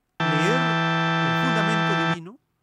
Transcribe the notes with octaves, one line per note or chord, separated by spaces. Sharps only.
E3 G5 A5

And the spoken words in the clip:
leer el fundamento divino